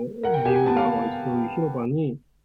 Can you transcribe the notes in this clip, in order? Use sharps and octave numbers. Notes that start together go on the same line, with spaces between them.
A#4 F#5
G5
G4 G#5
G#5
B3 A5
F5